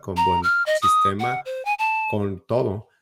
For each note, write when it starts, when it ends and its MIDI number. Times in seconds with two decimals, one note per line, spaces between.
0.17 0.42 82
0.43 0.65 89
0.66 0.77 75
0.82 1.08 87
1.20 1.40 78
1.45 1.65 72
1.65 1.74 80
1.79 2.11 81